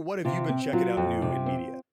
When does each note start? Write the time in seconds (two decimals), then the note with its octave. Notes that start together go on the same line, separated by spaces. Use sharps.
0.25 C3 F4
0.49 C4
0.73 F#3 F4
0.97 F2
1.22 C3
1.46 C4